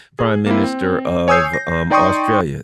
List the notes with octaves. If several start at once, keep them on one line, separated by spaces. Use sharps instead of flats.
G#4
A#3 C4 E4
C4
C#5 G#5 D#6 E6 G6 C7
A#6
D#4 D5 G5 C6 C#6 D#6